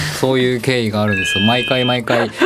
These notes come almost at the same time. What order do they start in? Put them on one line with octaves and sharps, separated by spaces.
G#6 E7 D#7 F#7 G7